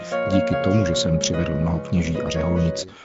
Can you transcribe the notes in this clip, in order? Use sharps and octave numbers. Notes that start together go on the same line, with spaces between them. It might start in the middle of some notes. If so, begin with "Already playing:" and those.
Already playing: F3 D#5
A#2 C#5 F5
A#3 C#5 F5
C#3 C#5 F5
F3
C#3
G#3
C#3 B4 D#5
F3
C#3
G#3
A#2 B4 D#5
D#5
G#3 A#4 C#5
A#2 B4 D#5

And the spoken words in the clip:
Díky tomu, že jsem přivedl mnoho kněží a řeholnic,